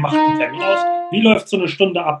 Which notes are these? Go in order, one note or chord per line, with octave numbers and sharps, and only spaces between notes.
D#4
F4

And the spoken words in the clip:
macht einen Termin aus. Wie läuft so eine Stunde ab?